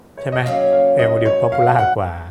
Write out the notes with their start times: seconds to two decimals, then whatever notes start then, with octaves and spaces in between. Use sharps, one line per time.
0.17 C#5
0.32 D#5
0.46 D#2 C#3 F#3 C#4 F5
0.72 F5
0.99 D#5
1.25 C#5
1.52 F5
1.79 F#5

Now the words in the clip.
ใช่ไหม NLD popular กว่า